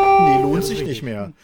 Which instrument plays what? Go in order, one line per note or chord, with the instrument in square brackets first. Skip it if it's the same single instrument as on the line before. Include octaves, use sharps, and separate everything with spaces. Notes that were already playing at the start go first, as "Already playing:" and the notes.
Already playing: [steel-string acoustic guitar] G4